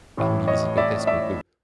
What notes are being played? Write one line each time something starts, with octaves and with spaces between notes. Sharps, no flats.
A1 A2 E3
C#5 D#5
D5 E5
D5 E5